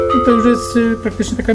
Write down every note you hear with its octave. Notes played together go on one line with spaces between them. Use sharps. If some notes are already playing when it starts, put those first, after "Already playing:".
Already playing: F4 A4 C5 E6
D#6
D6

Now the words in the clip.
to, to już jest praktycznie taka